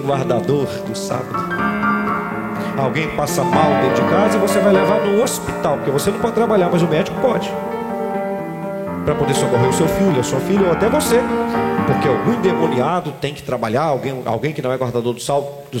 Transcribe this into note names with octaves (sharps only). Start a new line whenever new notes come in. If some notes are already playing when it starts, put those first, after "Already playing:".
Already playing: A3 D6
F3
G1
G3
G3
A1
F3 C#6 E6
G6
C#2 D6 F6
C#2 D6 F6
A#1 C#6 E6
A2
A#1
A3
A3
F3
A5
G2 E5 G5
C#5 E5
A#3
A#4 D5
G2
A#4 D5
G3 C#5 E5
G3 C#5 E5
D3 A#4 D5
A3
A#1
A#1
A2
A#1
A#1
E2 A#4
A4
G4 A#4
E1
A4 C#5
E2
G3 G4 A#4
A4
G3 G4
A4
A#3
A4
G3 G4
A4
G3 G4
E3
G3
F2
A#3
G4
G3 A4
G4 A#4
F2
A4
G3
D3 A4
F3
D2
F2
A#3
A#3
A1 G4 A#4
G2
G4
A1
G4
A#2 A4
G4 A#4
A#2
A4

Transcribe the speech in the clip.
Guardador do sábado. Alguém passa mal dentro de casa e você vai levar no hospital, porque você não pode trabalhar, mas o médico pode. Para poder socorrer o seu filho, a sua filha ou até você. Porque algum endemoniado tem que trabalhar, alguém, alguém que não é guardador do, sal, do